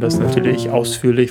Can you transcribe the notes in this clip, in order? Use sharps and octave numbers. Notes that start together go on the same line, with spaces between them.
E3
F2
C3
F#3
A#2